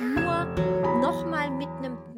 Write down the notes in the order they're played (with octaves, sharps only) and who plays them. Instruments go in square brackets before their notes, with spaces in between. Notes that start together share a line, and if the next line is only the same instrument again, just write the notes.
[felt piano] F1 G#6 E7 [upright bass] C#3
[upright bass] E3 [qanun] F#3
[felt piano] E2 A#5 B5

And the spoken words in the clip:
Nur nochmal mit einem